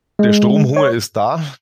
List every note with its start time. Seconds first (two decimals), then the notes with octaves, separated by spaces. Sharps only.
0.19 G#3
0.77 C#5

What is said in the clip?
Der Stromhunger ist da.